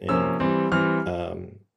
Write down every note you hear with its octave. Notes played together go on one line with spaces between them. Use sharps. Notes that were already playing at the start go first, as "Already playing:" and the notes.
C3 F3 A#3 C#4 E6
E3 G3 C4
E3 G3 C4 F6